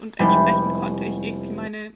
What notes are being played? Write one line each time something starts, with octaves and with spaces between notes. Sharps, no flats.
F1 G3 G#3 B3 E4 G6